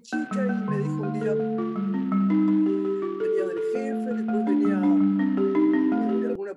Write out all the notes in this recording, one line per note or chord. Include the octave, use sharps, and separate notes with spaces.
A#3
G3
A#3
D3
D#4
A3
A4
A3
F4
G3
C4
G3
D#4
D#4
G4
G4
F4
A4
F4
A4
A3
A3
A3
A3
D4
G3
D4
G3
C4
G4
D#4
C4
A3
G4